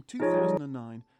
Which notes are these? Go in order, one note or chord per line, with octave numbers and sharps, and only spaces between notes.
F3 D#4 G#4 C#5
G3